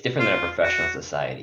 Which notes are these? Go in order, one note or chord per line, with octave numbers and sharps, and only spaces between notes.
F4
F#4